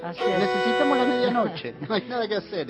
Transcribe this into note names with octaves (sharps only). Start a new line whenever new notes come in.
F#4 B4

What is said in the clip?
Así es. Necesitamos la medianoche, no hay nada que hacer.